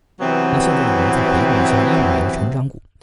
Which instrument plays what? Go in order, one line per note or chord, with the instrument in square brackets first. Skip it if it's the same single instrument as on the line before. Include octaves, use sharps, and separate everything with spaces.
[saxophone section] C3 E3 F#3 B3 C4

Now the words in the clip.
那现在呢，我们再回顾一下一五年的成长股，